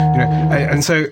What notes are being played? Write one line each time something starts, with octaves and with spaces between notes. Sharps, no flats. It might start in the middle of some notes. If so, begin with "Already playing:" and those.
Already playing: D#2 D#3 F#5 G#5 A#5
D#2